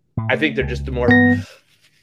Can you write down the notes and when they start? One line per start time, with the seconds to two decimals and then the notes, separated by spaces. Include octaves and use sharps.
0.17 A2
0.33 A3
0.61 C#2
1.08 G2 E3 A#3 B3 A#6